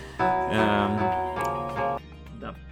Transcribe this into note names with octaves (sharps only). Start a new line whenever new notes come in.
F#3 B3 E4
F#3 B3 E4
F#3 B3 E4
C#3 F3 A#3
C#3 F3 A#3